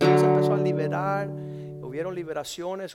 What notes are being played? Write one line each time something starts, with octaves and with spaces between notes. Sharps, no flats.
D3 F#3 D5 A#5